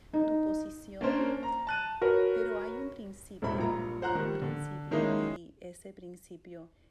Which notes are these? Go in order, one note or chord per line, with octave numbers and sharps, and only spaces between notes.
D#4
A#3 C#4 D4 A#4 C5
A#5
A5 F#6 D#7
F#4 A#4 B4 C#5
E1 G2 C4 E4 B5
A#1 G2 A#2 A#5
F3 C5 F#5 A#5 F#6
D#3 G3
D3
D#3 G#3 A#3 C#4 D#4 E4